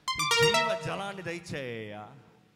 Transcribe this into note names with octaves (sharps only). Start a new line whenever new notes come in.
C6
D6
A#4
A#5
E5